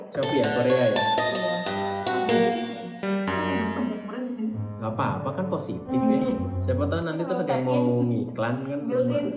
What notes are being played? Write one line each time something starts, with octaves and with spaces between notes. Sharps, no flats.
A4
D3
C#5
A5
D#5
D#5
G2
F#4
A#3
G3
F#2
G#2
D3
C4
F#2